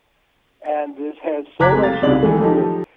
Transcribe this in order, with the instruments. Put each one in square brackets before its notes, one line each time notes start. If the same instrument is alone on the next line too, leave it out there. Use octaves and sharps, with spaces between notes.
[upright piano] F#1 A#5 D6 F#6 G#6 B6
G#3 A3 C4 G4 C5
F5 A6
C2 C#3 C4 D#4 D5 F#7
D#3 E3 G#3 A3
F3 F#3 D#4 G4 A4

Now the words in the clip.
And this has so much to do with,